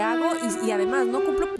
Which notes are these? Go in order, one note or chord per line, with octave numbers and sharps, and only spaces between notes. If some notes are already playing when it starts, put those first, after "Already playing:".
Already playing: E4
F#4
G4